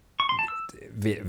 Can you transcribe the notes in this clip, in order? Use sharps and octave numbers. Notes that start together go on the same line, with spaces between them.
C#6
C6
A5
E6